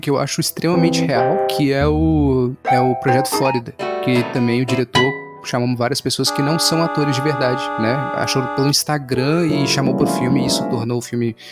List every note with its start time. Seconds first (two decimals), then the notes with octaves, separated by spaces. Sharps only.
0.73 E3 C4
1.15 G4 C5 D#5 G5
1.81 D#2
2.65 C5 E5 F#5 G5
3.08 D#4 C5 G5
3.32 D#4 F#4 G#4 A5
3.45 G#5 A#5
3.79 G3 A3 F#4
4.15 A2 C3 D#3 F#3 A3 B3
4.35 B3
4.68 C3 B3 E4 C5
4.95 B5
6.25 D4 G#4
9.14 G#4 A4
9.49 C#3 F#3 E4 F4 A#4 C#5
9.84 E3 G3 A#3 B3 C#4 E4
10.00 F3 A3 C#4 D4 E4 F4
10.29 F3 G3 A3 A#3 D4 D#4
10.46 C#4 A#4 E5